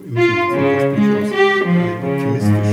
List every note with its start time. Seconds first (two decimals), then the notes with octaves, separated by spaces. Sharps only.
0.17 F4
0.53 C#3
0.91 G#3
1.33 G4
1.65 F3
2.00 C#3
2.38 G#2